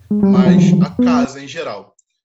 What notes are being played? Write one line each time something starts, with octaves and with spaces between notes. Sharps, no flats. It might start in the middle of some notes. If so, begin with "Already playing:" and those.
G#3
G3
F#3
F3
D#3
B3